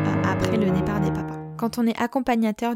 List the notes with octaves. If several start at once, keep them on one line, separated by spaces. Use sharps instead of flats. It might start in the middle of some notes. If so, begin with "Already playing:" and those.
Already playing: G#1
F#2
F#3
D#2
D#3